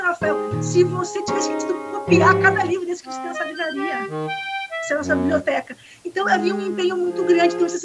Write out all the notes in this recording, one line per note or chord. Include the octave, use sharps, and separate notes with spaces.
G#3 D#4 G4 G#4 C5
A#2 D#3
C#4 D#4 G4 G#4 C5 A#5
G#2 E3 F3 F#4 G4
C4
D#5
G6
G4
D#3
G5
E5
F#2
G#3
F3 G#4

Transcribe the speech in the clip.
Rafael, se você tivesse que tido copiar cada livro desse que você tem nessa livraria ser nossa biblioteca. Então, havia um empenho muito grande. Então, essas